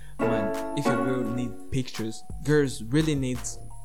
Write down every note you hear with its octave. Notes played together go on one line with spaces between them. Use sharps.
C#4 E4 A4
C#4 F#4 C#5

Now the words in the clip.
man if your girl need pictures girls really needs